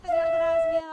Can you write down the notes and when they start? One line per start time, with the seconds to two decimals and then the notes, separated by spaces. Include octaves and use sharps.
0.08 F5
0.12 E5